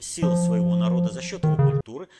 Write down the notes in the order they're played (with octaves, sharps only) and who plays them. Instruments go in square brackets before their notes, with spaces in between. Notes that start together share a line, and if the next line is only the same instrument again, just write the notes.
[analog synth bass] F3
D#3
C#3